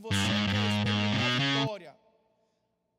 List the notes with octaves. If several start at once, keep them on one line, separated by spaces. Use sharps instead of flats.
G2
A2
G#2
G2
G#2
G#2
C3
B2
C#3